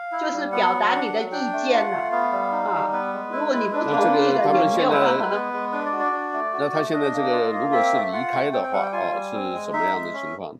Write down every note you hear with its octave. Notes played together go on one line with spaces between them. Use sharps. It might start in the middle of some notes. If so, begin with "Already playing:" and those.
Already playing: F5
E4
G3
B3 F#5
F#3
D4
F#3
D4 G5
A3
F4 F#5
A3
B3 F5
G3
D#4
G3
B3 B4
G#3
E4
G#3
D4 B4
A#3
F4
A#3
C#4
G#3
E4 B4
G#3
B3
G#3
D4 B4
D5
F#4
D5
D4
A3
F#4
A3
D4 D#5
A#3
F4
A#3
C4 E5
A3
F4 F#5
A3
C4 G5
G5
G3 F#5
G5
F4 G#5
G3
C4
G#3
D#4 E5
G#3
C#4